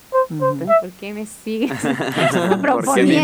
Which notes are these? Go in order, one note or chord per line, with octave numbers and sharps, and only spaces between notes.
C5
C5
E5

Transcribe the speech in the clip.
Entonces, ¿por qué me sigues ¿Por qué me proponiendo?